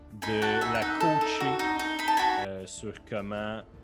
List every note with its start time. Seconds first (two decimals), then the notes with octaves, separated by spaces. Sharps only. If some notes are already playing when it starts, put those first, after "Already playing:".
0.22 D#4 G#5 B5
0.42 F#4 F#5 A5
0.61 D#4 E5 G#5
0.75 F#5
0.82 D#4 E5
1.00 A4
1.21 D#4
1.40 F#4
1.59 D#4
1.79 D#4
1.99 D#4 B5
2.08 A5
2.17 F#4 G#5 B5